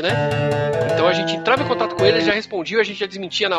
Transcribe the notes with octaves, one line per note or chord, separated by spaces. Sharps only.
D3
D3
D3
E3
D3
E3
F3
E3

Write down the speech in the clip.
né? Então a gente entrava em contato com eles, já respondia, a gente já desmentia na